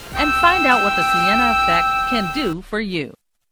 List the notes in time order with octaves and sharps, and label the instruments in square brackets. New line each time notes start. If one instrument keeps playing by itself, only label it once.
[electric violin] G5 E6